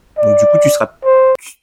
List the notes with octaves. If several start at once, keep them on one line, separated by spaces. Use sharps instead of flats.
D5
C5